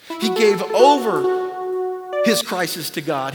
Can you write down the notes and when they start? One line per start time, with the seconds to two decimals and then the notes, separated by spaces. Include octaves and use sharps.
0.10 E4
0.22 F#4
0.36 A4
0.70 A4
0.79 F#4
1.24 F#4
2.13 D5